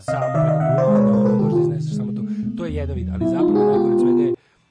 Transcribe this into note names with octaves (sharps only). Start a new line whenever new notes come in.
C3 D#5 F5
D#5 F5
D#3 D5 E5
D#5 F5
C3 E5 F#5
C5 D5
G#3
B4 C#5
C3 A#4 C5
A4 B4
D#3 G4 A4
F4 G4
C3
G#3
A3
B2
E2
F#3
B2 E4
D#4 F4
G#3
F#4 G#4
B2 F4 G4
B3